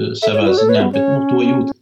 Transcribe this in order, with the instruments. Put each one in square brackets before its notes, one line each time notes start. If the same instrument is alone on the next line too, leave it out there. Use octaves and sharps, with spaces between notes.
[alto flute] A4 [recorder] E5
[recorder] C#5
[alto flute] E4
[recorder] B4
[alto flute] F#4
[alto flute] A4 [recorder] C#5
[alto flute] B4 [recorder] C#5
[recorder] E5
[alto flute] B3
[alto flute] C#4 [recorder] C#5